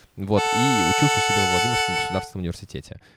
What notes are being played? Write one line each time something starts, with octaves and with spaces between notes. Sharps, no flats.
A4 F#5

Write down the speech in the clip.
вот, и учился у себя во Владимирском государственном университете.